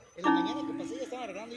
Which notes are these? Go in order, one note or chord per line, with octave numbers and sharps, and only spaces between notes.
C#4 D#4 E4 D6